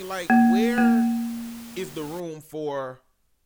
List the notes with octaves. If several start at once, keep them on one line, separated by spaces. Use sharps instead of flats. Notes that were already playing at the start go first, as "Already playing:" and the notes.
A#3
A#3